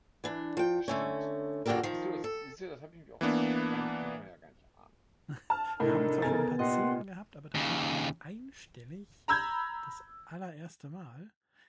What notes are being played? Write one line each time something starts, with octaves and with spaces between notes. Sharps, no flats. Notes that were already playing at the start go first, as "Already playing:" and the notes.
E3 D4
F3 G5
D3 A3 C#4
F#2 A#2 D3 G4 A4 A#4
D#3 F3
A4
E3 A#3 B3 D4
A5 F6
A2 C3 D4 D#4 A4 A#4
C#3 B3 A#4 G#5 A6
A#2 D#4 G4 D#5 F#5 C6
D#2 C#3
A#5 B5 E6 G6 G#6